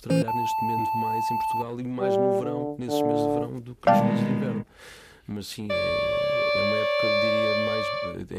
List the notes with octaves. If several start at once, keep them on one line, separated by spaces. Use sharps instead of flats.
E3 C#4 C5
A5
G3
D3
D3
B2 D#3 G3 G#3 D5 F5 G5 A5
C#5 D5